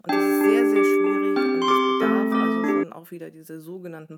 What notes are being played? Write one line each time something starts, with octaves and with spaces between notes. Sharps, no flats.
D4 G4 G5
D4 G4
D4 G4
D4 G4
C4 G4 G5
C6
C4 G4 D6
A3 C4 A4
A3 C4 A4 D6
D4 G4